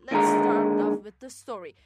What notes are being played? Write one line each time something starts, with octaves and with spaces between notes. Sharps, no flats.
D#2 D3 D#3 G#3 A#5